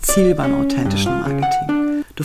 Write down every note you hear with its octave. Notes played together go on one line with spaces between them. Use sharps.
D5
C#4
G2
F4
C#3
F#5
D4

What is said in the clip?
Ziel beim authentischen Marketing. Du